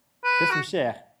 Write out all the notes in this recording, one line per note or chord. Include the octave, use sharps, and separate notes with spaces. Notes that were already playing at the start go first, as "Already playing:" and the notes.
B4
F#4